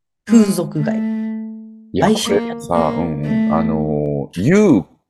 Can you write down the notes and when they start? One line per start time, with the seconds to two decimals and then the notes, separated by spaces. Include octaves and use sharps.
0.28 G#3
0.77 A3
2.26 A#3
2.75 A#3
3.25 A3